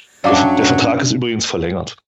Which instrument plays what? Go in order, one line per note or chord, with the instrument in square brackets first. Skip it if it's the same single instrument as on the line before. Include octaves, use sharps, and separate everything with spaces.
[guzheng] G2 A3 D4 [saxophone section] F#3 [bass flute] C#4 [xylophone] D5 F5 D6